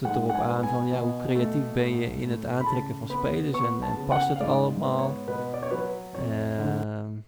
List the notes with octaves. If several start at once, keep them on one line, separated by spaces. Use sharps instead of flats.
G#2 F#5
F#5
G#5
B3
G#5
B2
A3
A2
A2
B5
C#3 A5
B3 B5
B3 C#6
A5
C#3
F#5
F5
G#2 D5
B3
C#5
B2 B4
D5
C#5
F#3 B4
F2 C#5
D3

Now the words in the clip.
het erop aan van ja, hoe creatief ben je in het aantrekken van spelers en, en past het allemaal? Uh,